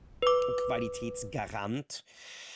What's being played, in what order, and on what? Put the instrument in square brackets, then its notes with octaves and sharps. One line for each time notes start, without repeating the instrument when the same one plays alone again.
[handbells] B4 D6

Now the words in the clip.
Qualitätsgarant.